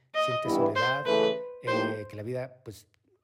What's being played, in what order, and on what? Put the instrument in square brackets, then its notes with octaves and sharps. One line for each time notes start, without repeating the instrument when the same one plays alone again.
[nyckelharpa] D#5
[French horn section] G2 E3 G3 B3 E4
[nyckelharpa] C5
[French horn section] C#3 E3 A3 [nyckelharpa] B4
[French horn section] A2 F3 A#3 D#4 G4 [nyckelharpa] C5